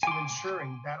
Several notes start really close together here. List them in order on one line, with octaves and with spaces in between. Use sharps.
G#5 D6 C6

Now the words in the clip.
to ensuring that